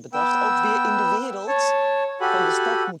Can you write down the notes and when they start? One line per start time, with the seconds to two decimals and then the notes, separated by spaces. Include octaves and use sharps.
0.13 B3 G5 E6
1.48 C#5 A5
2.21 F#4 G4 A4 G#5 B5